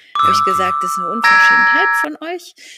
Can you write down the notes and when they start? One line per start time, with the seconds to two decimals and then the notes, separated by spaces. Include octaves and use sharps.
0.15 D6 E6
1.24 A#5 E6 G#6 A#6 D7